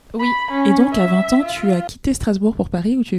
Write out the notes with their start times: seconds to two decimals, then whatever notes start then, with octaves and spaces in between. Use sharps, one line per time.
0.19 B5
0.51 C#4
0.93 E5
1.43 F4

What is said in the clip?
Oui, Et donc, à 20 ans, tu as quitté Strasbourg pour Paris, où tu es